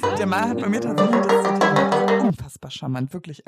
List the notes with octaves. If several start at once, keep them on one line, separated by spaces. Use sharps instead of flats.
G2 B4
A#2
G2
A#2
D3
G3 D5
A#3
G3 C#5
A#4
G4
E4
C#4
B3
A#3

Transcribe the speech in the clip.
der Mann hat bei mir tatsächlich das CT gemacht. Also unfassbar charmant, wirklich.